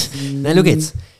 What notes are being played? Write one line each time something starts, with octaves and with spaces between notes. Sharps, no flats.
C#3
D#3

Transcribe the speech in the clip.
Nein, schau jetzt.